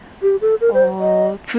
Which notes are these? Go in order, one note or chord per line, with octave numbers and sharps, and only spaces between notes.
G4
A4
A#4
C5
D#5